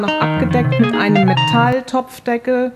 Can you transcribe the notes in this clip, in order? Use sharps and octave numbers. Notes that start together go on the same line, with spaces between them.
D#4
D#3
F2
D#3
C3
C5
A#3 G#4
D#4 G#4
D#3
F5
C3
G#5
D#3 A#5
C3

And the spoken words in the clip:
noch abgedeckt mit einem Metalltopfdeckel,